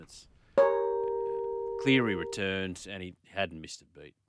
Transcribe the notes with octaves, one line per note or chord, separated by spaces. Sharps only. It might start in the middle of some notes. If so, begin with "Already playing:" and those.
G4 A#4 C#5 A#5